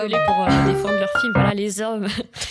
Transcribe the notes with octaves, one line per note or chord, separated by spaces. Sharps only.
D#5
G#5
C#2
G4
D5
F6
C2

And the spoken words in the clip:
gueuler pour euh, défendre leur film. Voilà, les hommes.